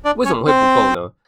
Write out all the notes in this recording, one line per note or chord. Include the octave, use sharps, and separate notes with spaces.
D4 D5
C#4 C#5
C4 C5